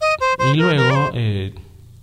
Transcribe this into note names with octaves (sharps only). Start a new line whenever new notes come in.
D#5
C5
C5
A#4
A#4
D5
C5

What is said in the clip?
Y luego, eh,